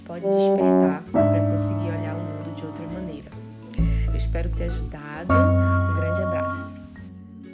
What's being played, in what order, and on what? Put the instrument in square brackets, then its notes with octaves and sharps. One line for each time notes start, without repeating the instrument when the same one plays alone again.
[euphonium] G3
F#2
[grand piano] G#2 D4 E5
[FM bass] A1
[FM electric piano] F#2 C4 D#5 C#6 F6